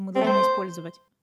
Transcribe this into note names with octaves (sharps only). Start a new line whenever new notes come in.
C4
A3
C5